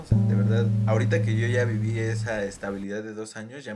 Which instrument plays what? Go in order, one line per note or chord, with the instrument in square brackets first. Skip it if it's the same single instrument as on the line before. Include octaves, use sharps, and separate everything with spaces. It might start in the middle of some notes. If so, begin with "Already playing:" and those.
[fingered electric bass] A2 G3